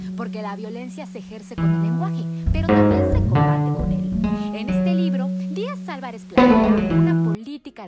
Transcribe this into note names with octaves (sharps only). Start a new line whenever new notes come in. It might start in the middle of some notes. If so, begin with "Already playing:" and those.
Already playing: F#3
E3
F#2
G#2
F#2
F#2
C#3
D3
F#3
A3
G#3
F#3
B3
A3
G#3
F#3
E3